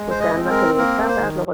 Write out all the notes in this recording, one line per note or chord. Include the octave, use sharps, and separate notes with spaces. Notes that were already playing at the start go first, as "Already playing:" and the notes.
Already playing: G#3
C5
D#5
C4
A#4
A#3 A#4
C5
D#3